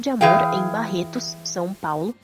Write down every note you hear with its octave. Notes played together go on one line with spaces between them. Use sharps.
E3 G#4 F5 G5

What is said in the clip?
de Amor em Barretos, São Paulo,